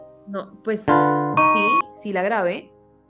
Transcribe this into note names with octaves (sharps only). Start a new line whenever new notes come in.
D3 F4 B4
D#4 C#6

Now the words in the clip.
No, pues sí, sí la grabé,